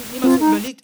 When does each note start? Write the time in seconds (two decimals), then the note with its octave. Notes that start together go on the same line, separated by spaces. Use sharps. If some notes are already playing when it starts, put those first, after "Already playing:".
0.24 C4 F4
0.40 D#4